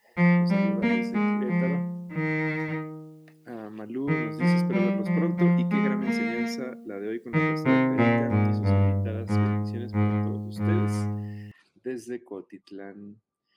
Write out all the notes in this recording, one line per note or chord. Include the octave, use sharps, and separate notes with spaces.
F3
G3
A#3
G#3
F3
D#3
D#3
F3
G3
F3
F3
G#3
A#3
D#3
C3
A#2
G#2
G2
G#2
G#2
G#2